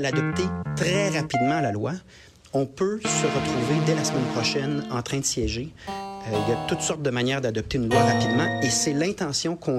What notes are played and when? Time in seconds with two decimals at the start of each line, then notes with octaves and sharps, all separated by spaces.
0.13 D#3
0.32 F2
0.65 D2
0.94 D#3
1.34 F5
3.05 D#3 A3 F4
5.87 G3
6.33 E2 D#3 E3 B3 C#5 C#6
7.91 A2 A#3 B3 A#6